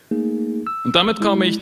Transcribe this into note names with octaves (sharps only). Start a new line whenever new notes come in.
A3 A#3 D#4 G#4
E6
G#3 E4